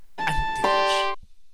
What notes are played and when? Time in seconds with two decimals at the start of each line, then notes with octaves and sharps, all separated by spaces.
0.18 A5
0.64 G4 D5 C6